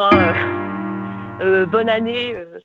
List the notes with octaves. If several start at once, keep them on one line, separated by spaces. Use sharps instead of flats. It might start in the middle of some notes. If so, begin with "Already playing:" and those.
G2 A#2 D#4 G#6 C7 D7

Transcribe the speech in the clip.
Hein, bonne année